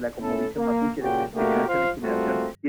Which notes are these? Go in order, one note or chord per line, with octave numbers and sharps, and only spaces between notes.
A3 C#4 E4 A4
A#3
A#2 C#3 F#4 G4 G5
A3 A#3 D4 F#4 G4 A#4
F4 C5 F5
G3 A3 A#3 C4 F4 F#4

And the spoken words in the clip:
la conmovisión mapuche de, generación en generación, y